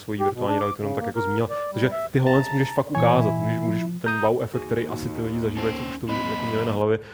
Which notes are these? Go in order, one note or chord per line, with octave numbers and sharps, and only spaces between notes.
G4
B2
D4
D6
C#3
A#3
A#4
D5
G3
E5
A5 A#5 A6
A#2 E3 C#5 G#5 C#6
E4
F3
A#5 D#6 G6
D#2 F#4 G#4
F#4
A#3 C#4 C5 A5
F#2 A#3 C4 D#5 B5